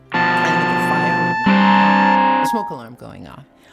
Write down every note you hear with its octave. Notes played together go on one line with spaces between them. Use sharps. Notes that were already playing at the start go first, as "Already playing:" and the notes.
B2 F3 A5
G3 C4 D4 C5 G#5 A#5